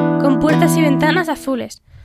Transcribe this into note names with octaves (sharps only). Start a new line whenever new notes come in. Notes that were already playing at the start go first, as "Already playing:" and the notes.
Already playing: E3 B3 D4
E3 B3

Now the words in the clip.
con puertas y ventanas azules,